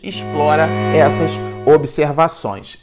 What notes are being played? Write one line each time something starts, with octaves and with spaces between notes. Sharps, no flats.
G#2 F#4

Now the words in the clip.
explora essas observações.